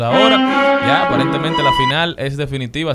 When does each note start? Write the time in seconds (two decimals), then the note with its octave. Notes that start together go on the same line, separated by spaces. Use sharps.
0.12 C4
0.49 C#4
0.81 C#4
1.14 E3
1.51 B5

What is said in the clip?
Ahora, ya aparentemente la final es definitiva.